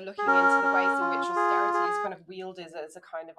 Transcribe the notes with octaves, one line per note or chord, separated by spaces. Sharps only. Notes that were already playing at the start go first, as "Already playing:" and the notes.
G#4
C#4 A#4
C#4
F4
G#4
G#4